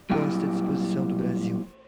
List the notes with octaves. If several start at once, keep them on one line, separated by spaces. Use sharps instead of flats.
A#2 F#3 G3 E4 G5